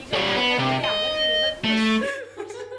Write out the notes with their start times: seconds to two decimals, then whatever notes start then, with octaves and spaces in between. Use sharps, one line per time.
0.13 G3 C#5
0.37 B3
0.59 C3
0.84 D#5
1.64 A3